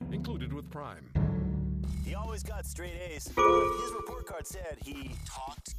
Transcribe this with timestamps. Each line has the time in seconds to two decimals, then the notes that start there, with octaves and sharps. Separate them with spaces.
0.01 D2 F3 F#3 B3
1.15 C#2 G#2 D3 F#3
3.37 F4 G#4 A4 C5 C6 D6